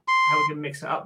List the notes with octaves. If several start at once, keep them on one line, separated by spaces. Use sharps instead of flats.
C6